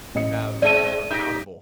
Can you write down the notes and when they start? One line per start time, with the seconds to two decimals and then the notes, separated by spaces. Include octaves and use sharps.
0.15 A1 D#5 C#7
0.62 G#3 C4 D5 E5 A5 D#7
1.11 D#4 G4 G6 A#6